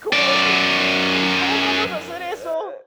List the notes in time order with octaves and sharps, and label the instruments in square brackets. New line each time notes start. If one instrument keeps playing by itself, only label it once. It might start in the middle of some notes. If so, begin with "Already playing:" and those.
[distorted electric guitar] F#2 D5